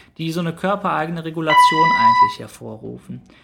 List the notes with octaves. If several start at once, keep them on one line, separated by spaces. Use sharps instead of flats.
B5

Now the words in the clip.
die so eine körpereigene Regulation eigentlich hervorrufen.